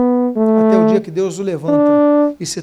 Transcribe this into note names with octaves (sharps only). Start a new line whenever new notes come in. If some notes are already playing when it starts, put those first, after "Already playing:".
Already playing: B3
A3
D4